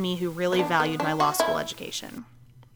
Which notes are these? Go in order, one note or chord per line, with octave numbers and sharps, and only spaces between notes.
B3
D4
B3
D4
F#4
E4